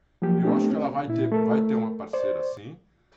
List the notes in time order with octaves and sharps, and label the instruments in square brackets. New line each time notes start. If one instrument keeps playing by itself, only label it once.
[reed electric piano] F3 F#3 A#3 G4
A3 B3 C4 D4 G4
C#4
A#2 E4
A3 A4 A#4
C5 D5